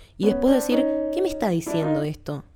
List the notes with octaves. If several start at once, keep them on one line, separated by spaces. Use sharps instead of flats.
B3 C#4
C4 D4
C#4 D#4
D4 E4
D#4 F4